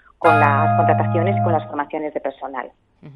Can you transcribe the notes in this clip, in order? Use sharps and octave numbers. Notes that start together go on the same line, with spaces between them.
A2 G#3 F5 G#5 D#6